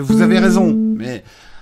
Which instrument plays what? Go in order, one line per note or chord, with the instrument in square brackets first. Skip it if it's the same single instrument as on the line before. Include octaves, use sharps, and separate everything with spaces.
[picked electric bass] A3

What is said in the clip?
vous avez raison. Mais